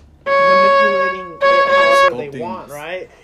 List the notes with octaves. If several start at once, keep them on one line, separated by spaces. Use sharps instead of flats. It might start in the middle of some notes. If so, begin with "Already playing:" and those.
C#5
C#5
C#5